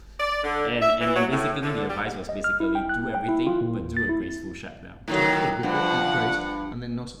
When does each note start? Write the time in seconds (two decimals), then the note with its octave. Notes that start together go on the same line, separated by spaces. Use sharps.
0.19 D5
0.43 D3
0.82 E5
1.01 E3
1.15 F#3
1.31 A2
1.61 D3
1.88 G3
2.29 D#5
2.44 F6
2.60 E4
2.75 G5
2.89 F#6
3.15 G5
3.29 E4
3.47 F4
3.61 A#2
3.80 E2
3.97 A6
4.09 E4
5.08 A2 D#3 F#3
5.63 G2 F3 F#5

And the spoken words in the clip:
and, and and basically the advice was basically do everything but do a graceful shutdown Totally, with great and grace, and then not.